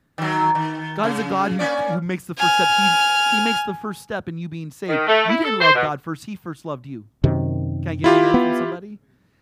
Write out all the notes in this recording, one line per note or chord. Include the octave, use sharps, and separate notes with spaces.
D#3 F#3
D#3
C#3
A#3 C#4 D5
G#5 F6
D#3
A3
E4
A4
C5
B2
F#2 C3 D#3
E4 F4 G4
B3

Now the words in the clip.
God is a God who's, who makes the first step. He, he makes the first step in you being saved. You didn't love God first, He first loved you. Can I get an amen from somebody?